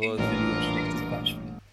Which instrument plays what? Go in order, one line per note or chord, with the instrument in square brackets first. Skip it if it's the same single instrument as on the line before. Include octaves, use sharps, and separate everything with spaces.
[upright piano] D#1 A1 [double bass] E3 D4 [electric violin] F4 A#4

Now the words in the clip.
Englische Liga, schlechtes Beispiel.